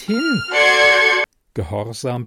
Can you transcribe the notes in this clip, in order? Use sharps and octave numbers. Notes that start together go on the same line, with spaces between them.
F6
F#4 A4 D5 C6 G#6 C#7